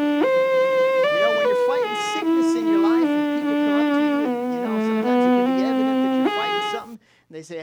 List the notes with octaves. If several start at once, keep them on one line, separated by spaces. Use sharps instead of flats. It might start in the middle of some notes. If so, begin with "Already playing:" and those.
Already playing: D4
C5
D5
B4
G#4
E4
E4
D4
D4
B3
A3
B3
C4
G#4